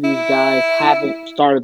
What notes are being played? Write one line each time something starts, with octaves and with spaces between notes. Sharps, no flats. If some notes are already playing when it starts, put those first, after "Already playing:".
E4